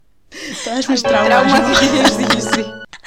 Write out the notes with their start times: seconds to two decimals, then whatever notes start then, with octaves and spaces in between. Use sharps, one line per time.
1.04 A2 C#5 G5 B5 E6 G6
1.81 A#2 G#3 A3
2.43 F#6